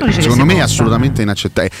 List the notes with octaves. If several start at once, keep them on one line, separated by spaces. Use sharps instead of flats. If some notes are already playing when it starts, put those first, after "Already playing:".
G#1 A2 C#3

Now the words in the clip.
dice che Secondo me è assolutamente, inaccettabile.